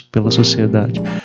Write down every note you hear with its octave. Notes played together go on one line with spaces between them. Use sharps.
A#2 F3 C4 G4 A#4
F3 G#3 D4 G#4 D5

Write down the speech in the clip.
pela sociedade,